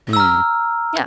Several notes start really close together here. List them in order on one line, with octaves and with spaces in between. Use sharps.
E6 A#5 F6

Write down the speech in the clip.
Hmm. Yeah.